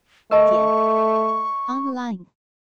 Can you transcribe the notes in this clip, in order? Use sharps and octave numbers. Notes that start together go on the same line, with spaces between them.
A3 A#4 D#5 A5 C#6